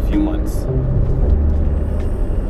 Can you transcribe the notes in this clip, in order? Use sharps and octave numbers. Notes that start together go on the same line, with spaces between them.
D#4
C3
D2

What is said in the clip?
few months.